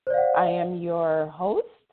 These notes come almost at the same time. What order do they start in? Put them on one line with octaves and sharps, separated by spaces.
C5 D5 F5 F#5